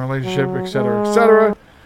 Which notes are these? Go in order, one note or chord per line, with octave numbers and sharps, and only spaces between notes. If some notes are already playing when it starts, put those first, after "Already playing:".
F#3
G#3